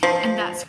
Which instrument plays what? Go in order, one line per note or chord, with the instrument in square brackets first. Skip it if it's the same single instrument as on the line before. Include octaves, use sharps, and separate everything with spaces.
[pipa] F3